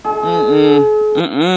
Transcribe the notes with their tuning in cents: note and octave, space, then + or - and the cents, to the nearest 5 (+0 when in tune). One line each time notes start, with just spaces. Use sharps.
G#4 +45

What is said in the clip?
Mm Mm mm